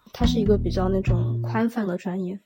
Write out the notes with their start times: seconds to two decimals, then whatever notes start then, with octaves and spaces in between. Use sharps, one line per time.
0.20 E3 B3
0.46 D#1
1.07 A#2 F4